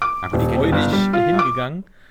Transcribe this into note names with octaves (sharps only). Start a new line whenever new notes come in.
D6
D#1
G1
G3
F4
D6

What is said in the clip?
gut, freudig nicht, ne? hingegangen.